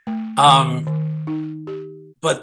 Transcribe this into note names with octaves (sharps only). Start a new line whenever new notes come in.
A3
D#3
D#3
D#4
G4